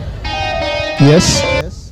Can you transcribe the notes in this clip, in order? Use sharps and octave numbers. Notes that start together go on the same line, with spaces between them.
D#4 G#5
G5
F#5
E5
D#4 D5
E4
F4
E4
D#4
D4 C#5
C5